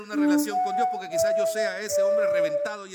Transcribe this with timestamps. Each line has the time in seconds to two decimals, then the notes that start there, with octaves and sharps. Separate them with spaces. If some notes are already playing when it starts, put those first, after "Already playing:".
0.13 D4
0.52 F#5
1.12 E5
1.90 D5